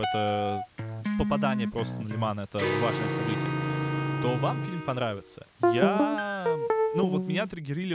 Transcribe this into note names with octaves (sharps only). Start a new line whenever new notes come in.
F#5
A2
G#3
B1
A#2
C#3 E3 D#4 F#4 A#4 B6
F4
G3
D4
G6
A#4
A4
F#3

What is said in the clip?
это попадание просто на лиман, это важное событие, то вам фильм понравится. Я... Ну, вот меня триггерили